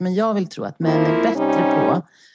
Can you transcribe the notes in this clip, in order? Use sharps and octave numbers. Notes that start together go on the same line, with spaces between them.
F2 F3 A#3 E4
C3 G3 C#4 D#4